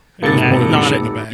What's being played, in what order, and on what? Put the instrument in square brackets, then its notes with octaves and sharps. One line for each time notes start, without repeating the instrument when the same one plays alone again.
[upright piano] E1 C3 A6 [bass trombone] G#2 [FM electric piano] A#3 C#7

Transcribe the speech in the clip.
It was ac- boiling not shit in a bag.